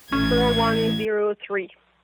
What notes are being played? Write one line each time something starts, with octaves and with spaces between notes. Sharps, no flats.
A1 E3 A3 C#4 G#6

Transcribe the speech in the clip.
four one zero three.